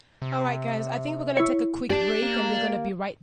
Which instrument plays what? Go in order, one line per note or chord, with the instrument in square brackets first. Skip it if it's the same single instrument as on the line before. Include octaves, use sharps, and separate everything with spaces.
[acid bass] C3
[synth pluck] E4 C#5
[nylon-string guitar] G4 [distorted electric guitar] D5 A5
[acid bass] A#3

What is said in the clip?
All right, guys. I think we're going to take a quick break and we're going to be right